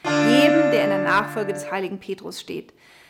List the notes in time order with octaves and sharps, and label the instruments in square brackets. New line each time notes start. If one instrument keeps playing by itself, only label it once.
[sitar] D3 D4 F4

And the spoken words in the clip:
jedem, der in der Nachfolge des heiligen Petrus steht.